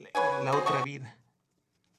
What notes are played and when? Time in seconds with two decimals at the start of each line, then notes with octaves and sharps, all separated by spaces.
0.15 B4 C#5 F#5 G#5
0.52 C4 F#4 G#4 C5
0.66 D#5 F#5 A5 C#6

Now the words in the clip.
la otra vida.